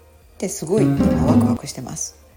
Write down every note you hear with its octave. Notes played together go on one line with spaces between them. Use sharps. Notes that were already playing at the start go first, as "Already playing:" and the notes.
C#3
F1 D#2 G3 C4
D#1 A#1 D#2
G#2 A#3 B3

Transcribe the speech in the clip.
ですごい今ワクワクしてます。